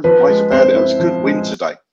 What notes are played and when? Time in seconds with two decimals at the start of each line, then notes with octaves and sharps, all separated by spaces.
0.04 F3 B4
0.28 G#3
0.52 C4 C5
0.75 E4
1.00 F3
1.24 G#3